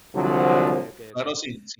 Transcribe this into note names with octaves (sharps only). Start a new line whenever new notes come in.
C2 D3 F3 F#3